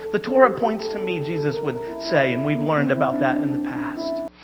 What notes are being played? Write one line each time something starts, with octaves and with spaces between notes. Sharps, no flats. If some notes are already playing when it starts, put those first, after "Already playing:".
Already playing: A4
A4
G4
G4
A4
A4
A4
A4
A#4
A#4
E4
E4
E4
A#3
C4
E4
D4
D4
D4
D4
E4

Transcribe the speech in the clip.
The Torah points to me, Jesus would say, and we've learned about that in the past.